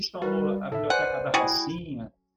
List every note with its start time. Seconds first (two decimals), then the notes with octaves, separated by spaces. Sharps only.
0.22 G3 F#4 A#4 B4
0.72 A2 A4 E5
0.90 B4 C5 D5 F#5 G#5
1.34 G3 E4 F#4 G#4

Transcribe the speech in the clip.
instalou a biblioteca da Rocinha,